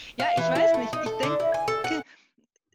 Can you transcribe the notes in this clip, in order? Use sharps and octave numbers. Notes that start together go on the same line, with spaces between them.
F5
E3
E4
A3
D#4
A4
D3
E4
G#5
A4
F#5